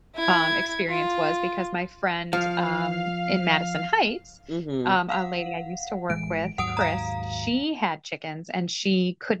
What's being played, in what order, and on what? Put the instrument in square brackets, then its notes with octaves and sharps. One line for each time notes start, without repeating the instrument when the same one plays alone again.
[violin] E4 G#6
F4
[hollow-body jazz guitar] F3 [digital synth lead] F5
[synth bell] F5 F#5
[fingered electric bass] A1 E3 G#3 [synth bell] D7
[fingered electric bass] D#2 G#2 F#3 [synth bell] F#5 D#6 D7
[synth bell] F5 A#5